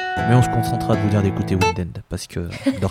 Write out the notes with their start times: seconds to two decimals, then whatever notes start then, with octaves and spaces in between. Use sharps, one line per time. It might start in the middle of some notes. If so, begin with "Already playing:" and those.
Already playing: F#4
0.16 A2 E3 A3 E4
0.93 A2 E3 A3 E4
1.61 A4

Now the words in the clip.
Mais on se concentrera de vous dire d'écouter Windend parce que